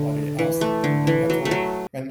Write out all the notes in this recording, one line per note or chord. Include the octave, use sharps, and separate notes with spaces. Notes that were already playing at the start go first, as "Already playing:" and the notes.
Already playing: D3
E3
A3
D3
E3
F#3
A3
F#3